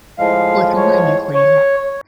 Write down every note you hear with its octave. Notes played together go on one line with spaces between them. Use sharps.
A2 F3 G#3 F5
C#5
C#5